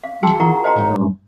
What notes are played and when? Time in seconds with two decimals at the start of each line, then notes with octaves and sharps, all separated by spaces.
0.04 F5
0.23 F#4 G#4 G5 A5 C6 E6
0.40 E4 F4 A#4 F#5 A#5 C#6
0.64 C5 D#5 F5 G5 A#5 C6
0.78 C#5